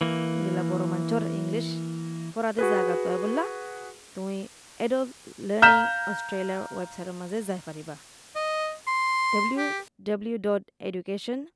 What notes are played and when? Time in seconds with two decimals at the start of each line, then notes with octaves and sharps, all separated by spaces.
0.01 E3 A#3
2.59 F#4 G#4 B4
5.62 F5 A#5 F6 G6 B6 E7
8.36 D#5
8.87 C6
9.58 G4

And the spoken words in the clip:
দিলা বড় মাঞ্চর ইংলিশ ফরাদে জায়গা তয় বললা, তুমি এডল্ট লার্নিং অস্ট্রেলিয়ার ওয়েবসাইটের মাঝে যাই পারিবা W W dot education